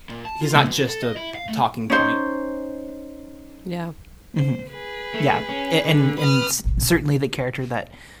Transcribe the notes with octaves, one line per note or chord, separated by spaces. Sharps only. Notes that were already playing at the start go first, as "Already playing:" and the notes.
A#2
A5
F4
G#3
B2
A4
D#5
E4
F5
A3
C#4 D#4 C5
C5
G#4 B4
A3
C#4
D3
B4 D#6 F6